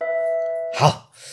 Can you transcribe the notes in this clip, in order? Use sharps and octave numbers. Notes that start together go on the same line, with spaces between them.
B4 E5